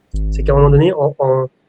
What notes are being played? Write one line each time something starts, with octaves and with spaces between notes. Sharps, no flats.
G#1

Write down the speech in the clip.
C'est qu'à un moment donné, en, en,